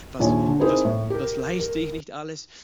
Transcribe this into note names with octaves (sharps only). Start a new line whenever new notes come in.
A#1 D#2 F4 C#5 G#5
D3
C4 D#4 E4 G#4 A#4 C5
A2
G4 A#4
A#4